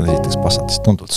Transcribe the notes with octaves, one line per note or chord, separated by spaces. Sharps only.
G#1 C#3 G3 F4 C#5 G#5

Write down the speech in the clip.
on esiteks Passatist tunduvalt